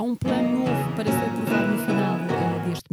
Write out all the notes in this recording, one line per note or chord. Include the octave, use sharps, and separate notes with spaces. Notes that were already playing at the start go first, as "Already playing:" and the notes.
F#2 D#3 A#3 D#4
E2 C#3 E3
A#2 F#3 C#4
D#3 A#3 E4 B4
C#3 G#3 B3 E4 B4
G#2 E3 B3 F#4 A#4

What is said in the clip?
um plano novo para ser aprovado no final uh, deste